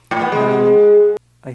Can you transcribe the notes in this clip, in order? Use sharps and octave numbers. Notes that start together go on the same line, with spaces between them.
A2
B3
G#3